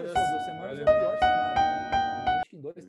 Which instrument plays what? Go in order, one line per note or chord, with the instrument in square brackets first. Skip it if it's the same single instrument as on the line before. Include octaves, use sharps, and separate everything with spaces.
[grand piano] F#5
D#5
F#5
G5
G5
F#5